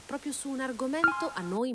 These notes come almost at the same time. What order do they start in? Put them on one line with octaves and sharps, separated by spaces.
F6 G#5 C6